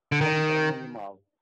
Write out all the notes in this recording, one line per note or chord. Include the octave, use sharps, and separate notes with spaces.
D3
D#3